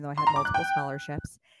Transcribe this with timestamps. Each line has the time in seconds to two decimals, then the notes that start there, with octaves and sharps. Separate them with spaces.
0.18 C6
0.27 A#5
0.36 D6
0.45 F#6
0.54 G5